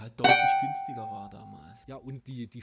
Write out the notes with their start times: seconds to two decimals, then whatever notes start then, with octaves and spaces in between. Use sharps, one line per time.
0.24 F#5 G5